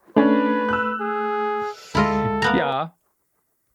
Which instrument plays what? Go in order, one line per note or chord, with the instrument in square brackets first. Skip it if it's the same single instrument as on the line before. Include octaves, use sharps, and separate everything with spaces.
[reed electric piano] A3 [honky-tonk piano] C#4 D4 [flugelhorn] B4
[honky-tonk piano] E6 F#6
[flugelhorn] G#4
[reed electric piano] D2 G#3 [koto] E4 F4 D#5 [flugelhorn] A4
[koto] A#3 B3 A#5